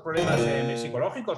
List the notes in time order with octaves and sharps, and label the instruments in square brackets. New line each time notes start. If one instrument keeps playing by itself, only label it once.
[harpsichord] F3
G#2
C#3
A#3
A#2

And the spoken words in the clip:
problemas eh, psicológicos,